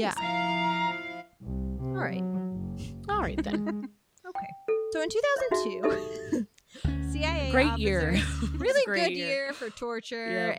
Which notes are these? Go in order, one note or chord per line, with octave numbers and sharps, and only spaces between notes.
F3 E4 F5 A#5
C2
C3
F#3
F#1
C2
G#3
G5
A4
C#5 E5 D6
D#4 F#4 G#4 E5
D#4 G4 A4 E5 D#6
D2 C#4